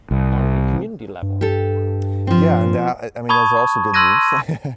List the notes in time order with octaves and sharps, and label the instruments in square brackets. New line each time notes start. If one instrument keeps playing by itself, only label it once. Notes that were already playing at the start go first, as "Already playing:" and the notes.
[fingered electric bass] C2
[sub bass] G2
[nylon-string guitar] G4 A4
F3 C4
[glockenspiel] A5 B5 C#6 D#6 G#6
C6 E6 F#6 G#6 A#6 D#7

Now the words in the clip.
on a community level? Yeah, and that, I mean, that's also good news.